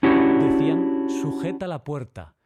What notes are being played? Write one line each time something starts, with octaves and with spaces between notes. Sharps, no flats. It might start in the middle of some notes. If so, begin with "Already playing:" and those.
C#4 D4 E4 F#4 G4 C#5